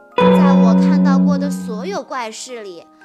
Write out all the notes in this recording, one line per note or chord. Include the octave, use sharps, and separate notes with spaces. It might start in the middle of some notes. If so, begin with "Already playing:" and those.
F#2 B4